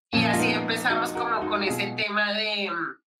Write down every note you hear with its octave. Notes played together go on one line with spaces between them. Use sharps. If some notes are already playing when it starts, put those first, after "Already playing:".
A#2 F3 A#3 C#4
F4
B3 D#4
D#4 F#4
F#4 A#4
D#4 F#4
B2 F#3 F4 G#4